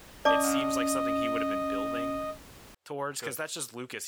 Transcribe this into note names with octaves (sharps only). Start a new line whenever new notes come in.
C#4 D5 D#5 A5 D6